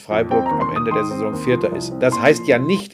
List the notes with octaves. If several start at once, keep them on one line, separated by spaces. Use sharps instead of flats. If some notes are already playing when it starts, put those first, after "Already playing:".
F2
C4 G5
A#5
D#2
C6
D#2 D#6
D#3 C6
C4
D#2
F3
C2
C4
A#2 C6
F3
C2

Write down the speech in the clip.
Freiburg am Ende der Saison Vierter ist? Das heißt ja nicht